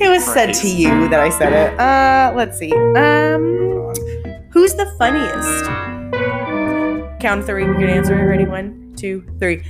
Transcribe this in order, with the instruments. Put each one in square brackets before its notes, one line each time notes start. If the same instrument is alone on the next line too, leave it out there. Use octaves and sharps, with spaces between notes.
[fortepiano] B3
C3 A#3 E5
E5 A5 C6 E6 F6
B1 E2 G#3
[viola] F#4
[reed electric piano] A#2 A#4
[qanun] D#3 F4 B4 [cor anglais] A4 [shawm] D#5 [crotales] G#6 C7
[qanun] D#3 [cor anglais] D#4
[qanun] D#3 B3 C#4 [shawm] A#4 [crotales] E7
[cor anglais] G3 [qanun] F4 G#4 D#5 [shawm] F#4
[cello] A#2 C#5 [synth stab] B4
[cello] G3 D5 [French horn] D#4
[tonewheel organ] D#2 F#3 G3 G4